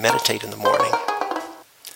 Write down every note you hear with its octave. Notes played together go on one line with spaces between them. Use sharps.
A#4
C5
D5
C#5
A#4
G#4
G4
F4
E4